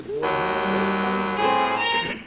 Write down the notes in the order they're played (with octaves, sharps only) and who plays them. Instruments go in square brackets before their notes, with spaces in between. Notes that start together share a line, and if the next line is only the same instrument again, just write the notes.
[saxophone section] D#2 F#3
[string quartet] G3
[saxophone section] A2 [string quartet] C4 G#4
[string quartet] A#4 A#5